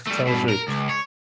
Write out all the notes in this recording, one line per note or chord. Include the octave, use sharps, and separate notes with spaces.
G3 A3
G2 B2
A#4
C#2
C#5